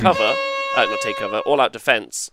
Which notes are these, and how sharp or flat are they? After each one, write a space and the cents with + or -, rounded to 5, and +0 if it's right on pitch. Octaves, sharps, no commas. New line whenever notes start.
C#5 -20